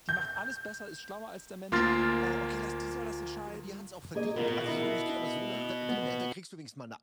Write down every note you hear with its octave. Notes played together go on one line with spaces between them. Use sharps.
G6
D2 A#3 F4 C6 F6 A6
A#3 G#4 D#5
B2 F4 A#4
E4
B3